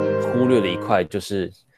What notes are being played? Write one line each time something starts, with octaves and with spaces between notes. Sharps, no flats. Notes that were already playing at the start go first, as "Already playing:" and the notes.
Already playing: G#2 D#3 G3 A#4 C5